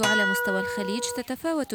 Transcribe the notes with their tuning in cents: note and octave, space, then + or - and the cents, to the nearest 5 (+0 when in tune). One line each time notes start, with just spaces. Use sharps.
B4 -30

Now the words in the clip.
على مستوى الخليج تتفاوت